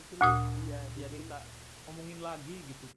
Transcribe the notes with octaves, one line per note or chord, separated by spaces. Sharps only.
D2 A#2 D#6